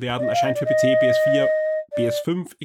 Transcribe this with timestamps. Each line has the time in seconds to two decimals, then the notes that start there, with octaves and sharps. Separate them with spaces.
0.18 D5
0.23 D#5
0.34 F5
0.44 D#5
0.54 D5
0.65 D#5
1.92 D5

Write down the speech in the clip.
werden. Erscheint für PC, PS4, PS5,